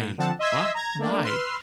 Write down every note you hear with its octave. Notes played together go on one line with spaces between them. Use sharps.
D3 F3 C4 F#5 A5
D#5 E5 C6 E6 G#6 B6
A#5 G#6
A3 A#3 D4 D5
B4 C6 E6 F6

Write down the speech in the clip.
can't. What? Why?